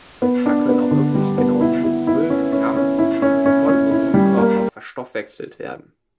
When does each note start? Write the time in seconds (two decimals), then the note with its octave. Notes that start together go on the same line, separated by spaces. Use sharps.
0.22 B3
0.46 D4
0.69 B3
0.91 D3
1.15 G3
1.38 B3
1.61 E4
1.83 E4
2.07 E4
2.30 C#4
2.53 C#4
2.76 C#4
2.98 E4
3.22 C#4
3.46 C#4
3.69 C#4
3.91 E4
4.14 G3
4.37 A#3